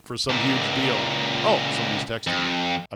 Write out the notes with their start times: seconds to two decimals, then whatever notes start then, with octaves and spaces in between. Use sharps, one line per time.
0.29 C#2 A#2
2.27 F2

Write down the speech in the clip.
for some huge deal. Oh, somebody's texting me. I